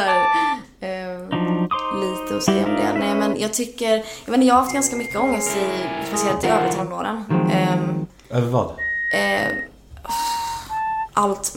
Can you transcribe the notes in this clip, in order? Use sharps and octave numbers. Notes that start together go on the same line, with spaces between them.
A5 D6
F3 F#3 D4 D#4
D#4 C5 C6 D6 D#6
G3 E4 F#4 G4
D4 D#4 F4 A#4 E5
C#4 B4 E5
B2 C7
G#3 C#4
E4 A#4
G#5
G#3 D#6
D#3 E3 F#3 F4 A#4 C5 F#5
D#3 F3 F#3 G#3 C4
A#6
A#5
A5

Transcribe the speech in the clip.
här, eh, lite att säga om det. Nej men jag tycker... Jag, vet inte, jag har haft ganska mycket ångest i, speciellt i övre tonåren. Eh, Över vad? Eh, allt